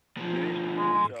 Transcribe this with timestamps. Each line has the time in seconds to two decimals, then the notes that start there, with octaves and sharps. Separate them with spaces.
0.17 B2 F3
0.78 G#3